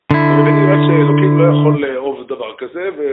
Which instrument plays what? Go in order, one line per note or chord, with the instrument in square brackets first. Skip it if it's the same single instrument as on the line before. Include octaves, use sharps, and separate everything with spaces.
[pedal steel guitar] D3 E4